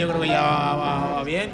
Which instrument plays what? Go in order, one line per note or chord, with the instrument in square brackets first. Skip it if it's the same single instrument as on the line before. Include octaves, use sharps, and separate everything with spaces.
[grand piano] C#2 C#3 F3 G#5
F5
C#2 C#3 F3
C#2 C#3 F3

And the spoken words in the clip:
yo creo que ya va, va- va bien.